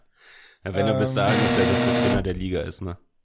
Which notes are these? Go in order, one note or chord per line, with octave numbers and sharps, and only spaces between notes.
B2 A#3